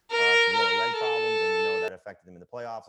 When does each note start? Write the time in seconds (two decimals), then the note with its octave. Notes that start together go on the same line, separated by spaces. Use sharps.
0.11 A#4
0.53 A#4
0.96 A4